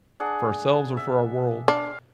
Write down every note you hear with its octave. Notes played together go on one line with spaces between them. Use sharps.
D4 G#4 F#5
E5
D4 F5